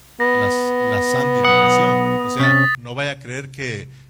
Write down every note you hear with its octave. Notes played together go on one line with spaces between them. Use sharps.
B3 A#6
B1 F#5 D#6
C3 C#4 A6 B6